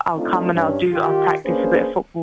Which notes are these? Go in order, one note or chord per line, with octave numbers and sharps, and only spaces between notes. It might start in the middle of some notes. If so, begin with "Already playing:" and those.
A3 C4 D4 D#4 F4
G2 C#4
D#3 F4 G4
A#3 C#4 D4 G#4 B4 C5